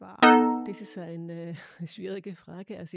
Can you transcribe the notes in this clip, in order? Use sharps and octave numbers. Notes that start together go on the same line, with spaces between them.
B3 D#4 A4